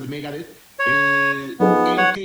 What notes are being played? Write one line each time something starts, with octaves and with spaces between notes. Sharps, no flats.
C#5
F3 B3 D#4 G#4
C#5 F#5